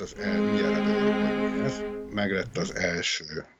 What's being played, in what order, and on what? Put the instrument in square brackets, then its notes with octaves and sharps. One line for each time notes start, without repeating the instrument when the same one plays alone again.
[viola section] G#3 C4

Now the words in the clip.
az el, mindjárt elővöm, hogy mi ez, meglett az első